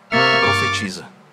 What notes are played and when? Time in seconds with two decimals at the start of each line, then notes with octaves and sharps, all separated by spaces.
0.12 C3 A#3 E5 C#6 F6 A6 C#7
0.42 G2 D6